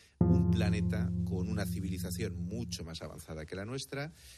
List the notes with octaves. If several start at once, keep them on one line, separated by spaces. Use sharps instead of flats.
E2 G#2 F3